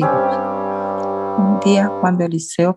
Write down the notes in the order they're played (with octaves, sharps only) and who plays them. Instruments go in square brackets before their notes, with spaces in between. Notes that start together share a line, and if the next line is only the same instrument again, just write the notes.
[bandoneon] G2 G3 [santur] C4 C#4 G4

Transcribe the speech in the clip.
hijos. Un día, cuando Eliseo